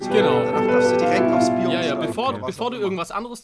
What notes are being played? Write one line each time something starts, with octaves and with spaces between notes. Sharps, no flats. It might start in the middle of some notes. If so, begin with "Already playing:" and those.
Already playing: B2 G3 G4
B4
A4
A4
B2 G3 A4
B4
G4
F4
B2 G3 E4
F4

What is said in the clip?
zu dir genau. nehmen. Danach darfst du direkt aufs Bier ja, ja, umsteigen bevor, was bevor du irgendwas anderes